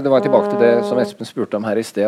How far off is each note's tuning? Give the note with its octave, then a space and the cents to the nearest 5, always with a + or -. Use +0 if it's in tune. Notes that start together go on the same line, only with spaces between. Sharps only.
G#3 -25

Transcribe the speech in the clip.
Det var tilbake til det som Espen spurte om her i sted.